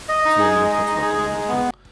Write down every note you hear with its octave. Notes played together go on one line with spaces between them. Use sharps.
D#5
D#4
G#4
G#3
D#5
D#4
G#4
G#3
G#3
B3